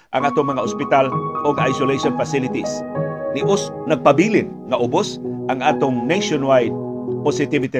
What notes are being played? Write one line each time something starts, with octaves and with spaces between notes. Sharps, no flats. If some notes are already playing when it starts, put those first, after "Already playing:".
B3 C#6
D#6
G#3
C#6
D#3 C#6
D#6
D#3 C#6
B3 G#5
G#3
D#5
D#3 C#5
D#3 G#4
B3
F#3
B2
B2
B3 G#5
G#3
B2
B2